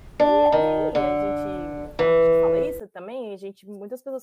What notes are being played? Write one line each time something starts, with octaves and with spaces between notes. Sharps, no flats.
D4
D#3
D3
E3